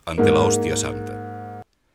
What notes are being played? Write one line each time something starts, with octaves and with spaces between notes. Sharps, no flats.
G#2 A#3